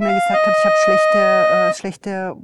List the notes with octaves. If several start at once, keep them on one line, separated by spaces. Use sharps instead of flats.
E5
F5
D#5